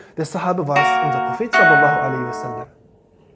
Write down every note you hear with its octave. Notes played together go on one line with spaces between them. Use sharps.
A#3 F#4 A#4
A3 D#4 F#4 F#6